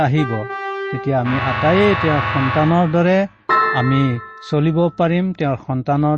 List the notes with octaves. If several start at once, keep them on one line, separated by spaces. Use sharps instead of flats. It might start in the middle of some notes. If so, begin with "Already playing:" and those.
G4
G4
E2 G#2 B2 A3
C6 E6 A6 A#6